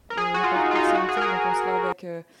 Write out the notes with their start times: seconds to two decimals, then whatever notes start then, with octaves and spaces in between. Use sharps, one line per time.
0.10 A#4
0.17 G#4
0.34 F#4
0.43 F4
0.56 D#4
0.71 F4
0.75 D#4
0.95 F#4
1.09 G#4
1.17 A#4
1.22 G#4